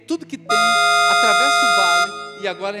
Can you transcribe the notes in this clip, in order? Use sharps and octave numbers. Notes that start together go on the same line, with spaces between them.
F5 D#6